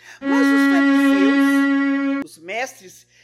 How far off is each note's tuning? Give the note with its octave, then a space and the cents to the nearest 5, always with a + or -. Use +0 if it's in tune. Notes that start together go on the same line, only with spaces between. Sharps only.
C#4 +0